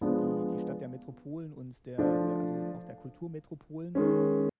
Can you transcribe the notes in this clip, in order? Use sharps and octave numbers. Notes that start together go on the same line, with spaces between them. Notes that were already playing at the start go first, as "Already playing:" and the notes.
F3 G#3 B3 D4
F3 A3 D4 F4
D#3 G#3 C#4